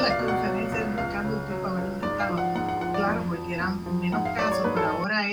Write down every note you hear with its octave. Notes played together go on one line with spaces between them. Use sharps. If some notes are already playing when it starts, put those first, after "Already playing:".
Already playing: C#2 D5
F5
B2
F#5
F#3
C#2
C#2 F5
C#3
F#3
C#2
G#2 D5
F5
F3
F#5
G#2 F#5
F#5
F3 F#5
D5
F2
F3
F2
F3
G#2 F#5
F5
F#3 D5
C#5
G#2 B4
A4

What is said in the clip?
las conferencias buscando el pico a ver dónde estaba. Claro, porque eran menos casos, pero ahora